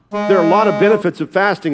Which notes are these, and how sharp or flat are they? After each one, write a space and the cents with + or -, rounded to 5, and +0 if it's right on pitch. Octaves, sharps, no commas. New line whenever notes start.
G#3 -5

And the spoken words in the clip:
There are a lot of benefits of fasting.